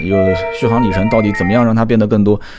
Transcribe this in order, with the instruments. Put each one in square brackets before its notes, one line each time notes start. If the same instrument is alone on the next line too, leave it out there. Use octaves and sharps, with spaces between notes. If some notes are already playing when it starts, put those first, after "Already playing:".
Already playing: [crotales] D7
[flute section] E5
A#4
A#4
A#4
A#5
[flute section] E5 [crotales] D7
[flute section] E5
[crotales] C7
[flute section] A4
[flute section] G5 [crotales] A#6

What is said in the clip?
有续航里程到底怎么样让它变得更多？